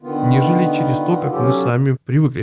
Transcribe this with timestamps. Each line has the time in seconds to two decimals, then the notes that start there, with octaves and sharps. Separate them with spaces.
0.03 D3 D#3 B3 F4
1.32 F#3 C#4 F4 G4 A4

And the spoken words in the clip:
нежели через то, как мы сами привыкли.